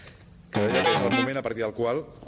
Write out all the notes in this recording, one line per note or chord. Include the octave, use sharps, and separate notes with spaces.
G#2
F#2 A#4
B4 G#5
C2 G2
C4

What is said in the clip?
que deia que és el moment a partir del qual